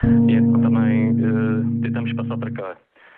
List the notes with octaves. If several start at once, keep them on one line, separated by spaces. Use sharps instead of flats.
A2 C#3 A#3